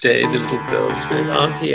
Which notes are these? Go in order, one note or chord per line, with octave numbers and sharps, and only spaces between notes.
D#3 A5 B5
D2
C3
D2
D#3
D2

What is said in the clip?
day, the little girl said, Auntie